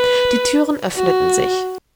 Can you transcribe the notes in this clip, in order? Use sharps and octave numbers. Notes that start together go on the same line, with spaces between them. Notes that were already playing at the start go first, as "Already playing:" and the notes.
Already playing: B4
F#4